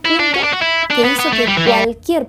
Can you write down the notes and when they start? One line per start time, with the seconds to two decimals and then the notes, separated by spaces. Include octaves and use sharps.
0.05 E4
0.20 D4
0.34 C#4
0.44 D4
0.53 F#4
0.62 E4
0.91 D4
1.05 B3
1.19 B3
1.33 A3
1.48 G3
1.57 E3
1.67 G3